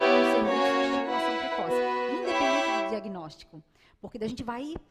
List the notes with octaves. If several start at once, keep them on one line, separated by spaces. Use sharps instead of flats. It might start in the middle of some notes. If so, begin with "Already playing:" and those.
Already playing: B3 E4 G4 C#5
A#3 C#4 F#4 C#5
E4 B4 F#5
B3 F#4 B4
E4 G4 C#5 E5 G5